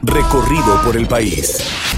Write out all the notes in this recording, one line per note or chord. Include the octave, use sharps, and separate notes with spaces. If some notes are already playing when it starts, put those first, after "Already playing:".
E4
D#4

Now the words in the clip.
Recorrido por el país.